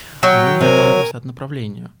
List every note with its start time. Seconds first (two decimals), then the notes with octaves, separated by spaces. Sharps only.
0.23 F#3 G5
0.60 C3 A#4 G#5